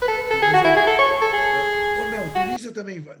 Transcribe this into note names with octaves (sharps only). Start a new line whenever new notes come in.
B4
A4
A4
G#4
F#4
E4
G#4
A4
C#5
A4
G#4
F#4